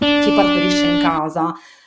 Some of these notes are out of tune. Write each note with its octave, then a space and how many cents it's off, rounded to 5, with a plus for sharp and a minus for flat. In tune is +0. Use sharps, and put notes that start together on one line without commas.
D4 -10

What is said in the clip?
chi partorisce in casa